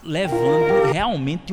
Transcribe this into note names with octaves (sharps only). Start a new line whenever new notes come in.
G5
F4 A#4 F5
F5
G4 G5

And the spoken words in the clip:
levando realmente